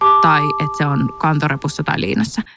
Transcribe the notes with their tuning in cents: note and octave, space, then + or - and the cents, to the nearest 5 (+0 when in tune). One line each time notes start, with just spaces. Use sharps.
G4 +20 A5 -15 D6 +0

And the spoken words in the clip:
tai että se on kantorepussa tai liinassa.